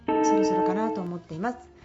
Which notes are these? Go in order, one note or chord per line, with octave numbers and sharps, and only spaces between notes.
D#4 A4